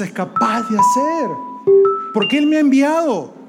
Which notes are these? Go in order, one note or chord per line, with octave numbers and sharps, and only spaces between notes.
E6
B5
G4
E6
F7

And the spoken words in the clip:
es capaz de hacer. Porque Él me ha enviado.